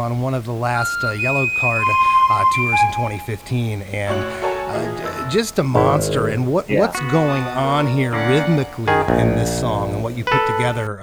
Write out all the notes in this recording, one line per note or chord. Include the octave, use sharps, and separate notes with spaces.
F6
D#7
C6
D7
G#5
A1 A2 F#4 C#5 F#6 F#7
F#4 A4 A#4 C#5 G#5 A5
E3 F4 G#4 D#5
F#1 E6 A6
G#1 E4
B3 F#4
A5 D#6
A#4 D5
D3 A#3 C#4 D5 F#5
D#3 G#4
A#1
A4 B4